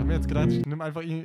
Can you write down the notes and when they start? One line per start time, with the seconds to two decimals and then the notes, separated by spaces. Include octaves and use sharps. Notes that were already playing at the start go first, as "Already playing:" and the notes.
Already playing: C#2 C3 G3 C#4
0.36 C3 F3 A#3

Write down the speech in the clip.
habe mir jetzt gedacht, ich nehme einfach,